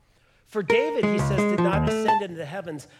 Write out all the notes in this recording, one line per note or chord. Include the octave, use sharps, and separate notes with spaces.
A#4
G#3
C#2
G#3
F3
D#2
A3
A5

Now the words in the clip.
For David, he says, did not ascend into the heavens.